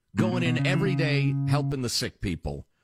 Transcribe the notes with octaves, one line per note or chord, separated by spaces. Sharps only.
A2
B2
B2
C#3
E3
C#3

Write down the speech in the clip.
going in every day helping the sick people